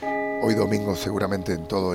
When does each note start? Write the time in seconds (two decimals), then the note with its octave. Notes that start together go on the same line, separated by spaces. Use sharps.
0.02 C#4 G#4 D#5 G#5 B6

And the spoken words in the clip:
hoy domingo seguramente en todo